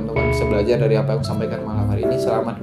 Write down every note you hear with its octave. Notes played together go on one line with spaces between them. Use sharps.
D2 B2 G#4 E5 B5 C#7
C#3
C5
C#2 G#2 B3
E4 F#4 G4 D5 E5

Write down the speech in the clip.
teman-teman bisa belajar dari apa yang aku sampaikan malam hari ini. Selamat